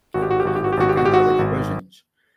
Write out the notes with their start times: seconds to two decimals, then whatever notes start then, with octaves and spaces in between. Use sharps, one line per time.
0.14 G#1 F#4
0.22 G4
0.31 F#4
0.40 G4
0.45 G#1 F#4
0.55 G4
0.64 F#4
0.72 G4
0.77 G#1 F#4
0.89 G4
0.97 F#4
1.05 G#2 G4
1.14 F#4
1.39 G#1